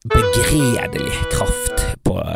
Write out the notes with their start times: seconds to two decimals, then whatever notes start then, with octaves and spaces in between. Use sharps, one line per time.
0.11 A4
0.22 E3 B4
0.41 E3
0.59 B3 B4
0.78 B3
0.95 E3 B4
1.14 E3
1.33 B3
1.52 B3
1.70 A2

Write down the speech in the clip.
begredelig kraft på,